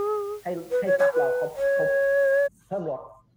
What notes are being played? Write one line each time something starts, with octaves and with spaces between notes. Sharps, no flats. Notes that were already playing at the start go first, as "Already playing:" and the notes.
Already playing: G#4
B4
C#5
C#5
B4
C#5